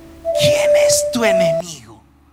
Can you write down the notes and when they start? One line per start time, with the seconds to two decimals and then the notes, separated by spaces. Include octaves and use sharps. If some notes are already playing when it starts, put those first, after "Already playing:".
0.25 E5
0.34 D5
1.21 E5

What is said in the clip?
¿Quién es tu enemigo